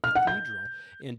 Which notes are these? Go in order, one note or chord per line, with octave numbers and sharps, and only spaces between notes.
F6
F#5
G6